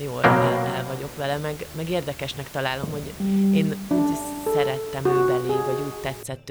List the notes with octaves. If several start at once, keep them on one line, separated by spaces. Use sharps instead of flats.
B2 F#3 A#3 C4
G3
D4
A4
F#4
G#4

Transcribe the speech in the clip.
jól el, el vagyok vele, meg, meg érdekesnek találom, hogy én úgy szerettem ő belé, vagy úgy tetszett